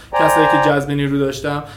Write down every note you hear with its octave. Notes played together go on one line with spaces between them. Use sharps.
C5 D5 G5 G#5 A#5